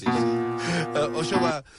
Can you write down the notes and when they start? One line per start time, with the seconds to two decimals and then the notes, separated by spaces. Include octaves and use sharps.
0.06 B2
0.15 A#2
1.34 B2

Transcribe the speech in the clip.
sí, sí. Uh, Osho va,